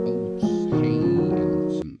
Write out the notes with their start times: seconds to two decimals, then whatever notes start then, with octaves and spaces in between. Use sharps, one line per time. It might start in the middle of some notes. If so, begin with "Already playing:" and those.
Already playing: F#3 A#3
0.42 F3 G#3
0.72 B2 D#3
1.02 C#3 F3
1.16 D#3 F#3
1.31 D#3 F#3